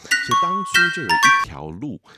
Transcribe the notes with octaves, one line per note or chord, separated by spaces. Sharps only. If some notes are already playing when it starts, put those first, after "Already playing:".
F#6 A#6 B6 F7
C#6
F6 G6 A#6 B6 E7 G7
A#5 A6
C#6 G6 B6 D7